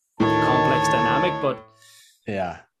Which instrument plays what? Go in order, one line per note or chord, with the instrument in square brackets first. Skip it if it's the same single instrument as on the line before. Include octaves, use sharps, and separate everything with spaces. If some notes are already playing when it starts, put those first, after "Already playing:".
[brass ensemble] D2 D#3 A5 [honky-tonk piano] A2 [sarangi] C#5